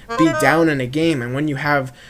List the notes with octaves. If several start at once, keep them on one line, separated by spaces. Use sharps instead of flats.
A#3
C5
E4
D#4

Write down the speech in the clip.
be down in a game and when you have